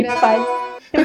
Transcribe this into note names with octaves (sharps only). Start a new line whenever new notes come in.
B3
E4
F#4
B4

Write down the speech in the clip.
Engraçado. faz. É